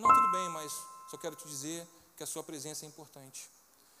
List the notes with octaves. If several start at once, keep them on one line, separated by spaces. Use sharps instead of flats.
C6 E6